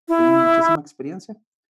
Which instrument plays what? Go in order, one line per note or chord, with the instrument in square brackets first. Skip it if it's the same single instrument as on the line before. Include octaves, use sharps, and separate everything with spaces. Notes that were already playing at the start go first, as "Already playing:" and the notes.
[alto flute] E4